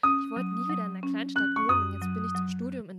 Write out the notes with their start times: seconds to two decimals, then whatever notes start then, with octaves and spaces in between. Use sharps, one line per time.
0.03 C#4 D#6
0.36 F#3
0.70 F#3
1.03 C#4
1.35 C#4 F#6
1.56 C#6
1.69 F#2 D#6
2.02 F#3
2.35 F#3